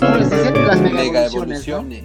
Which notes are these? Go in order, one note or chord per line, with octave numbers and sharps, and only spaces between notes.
C#3 B3 C4 C#5 F5 E6
B2 D3 C#4
C#3 D5
A2 C#3 C#5 D5 D6
D3 F3 G#3 F#4
D#6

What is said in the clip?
¿Cómo les dicen? Las mega, evoluciones.